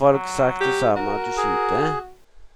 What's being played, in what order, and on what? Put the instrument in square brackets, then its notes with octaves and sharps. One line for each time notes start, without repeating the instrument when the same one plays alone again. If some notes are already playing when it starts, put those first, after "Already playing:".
[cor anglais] F#3
[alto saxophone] G4
[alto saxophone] F#4 [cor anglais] A#4
[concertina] G#4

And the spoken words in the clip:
folk sagt det samme at du skiter.